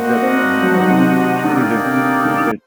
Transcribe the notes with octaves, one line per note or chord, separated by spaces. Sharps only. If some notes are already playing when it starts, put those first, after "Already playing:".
Already playing: A#3 D4 F#4 C5 D#5 F#5
C4
F#3
D#3
C3
D3 A#3 D#4 A4 D5 G5
C3
D3